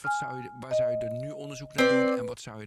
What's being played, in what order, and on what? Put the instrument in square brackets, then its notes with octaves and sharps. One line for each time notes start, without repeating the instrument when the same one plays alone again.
[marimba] G#5 F6
D#5
[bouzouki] C4 D5 [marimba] B4